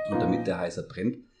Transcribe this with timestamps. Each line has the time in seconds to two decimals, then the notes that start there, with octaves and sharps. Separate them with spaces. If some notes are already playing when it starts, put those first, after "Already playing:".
Already playing: D#5
0.12 A#2 F3 B3 D#4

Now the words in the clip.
Und damit der heißer brennt,